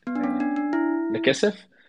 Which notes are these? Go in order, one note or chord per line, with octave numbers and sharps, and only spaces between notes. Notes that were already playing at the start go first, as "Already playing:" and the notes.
B3
D4
C#4
D4
D4
E4